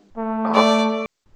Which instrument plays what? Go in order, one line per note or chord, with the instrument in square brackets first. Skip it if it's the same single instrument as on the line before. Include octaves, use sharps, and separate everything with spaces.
[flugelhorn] A3
[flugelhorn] A3 [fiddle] D5